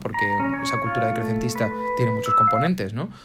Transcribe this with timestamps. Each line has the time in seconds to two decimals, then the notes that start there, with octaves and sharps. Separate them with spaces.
0.14 A#5
0.39 C#4
0.54 C#5
0.87 F4
1.09 A3
1.56 B4
2.26 E6
2.48 F5